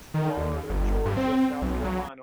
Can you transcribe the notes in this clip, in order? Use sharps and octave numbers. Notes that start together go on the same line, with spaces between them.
D#3
D#2
G1
G2
C4
B1
F#3